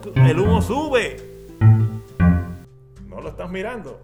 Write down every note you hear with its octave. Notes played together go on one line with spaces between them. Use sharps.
C3
F2
A2
F2